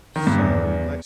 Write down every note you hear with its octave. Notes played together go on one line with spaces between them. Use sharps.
D#3
G2
E2